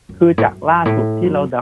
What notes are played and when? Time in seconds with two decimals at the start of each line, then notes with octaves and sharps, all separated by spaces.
0.09 F#2
0.38 A2
0.47 F#2
0.85 A2
1.24 F#2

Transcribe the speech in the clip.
คือจากล่าสุดที่เรา